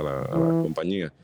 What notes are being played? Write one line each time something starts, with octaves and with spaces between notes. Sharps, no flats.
E3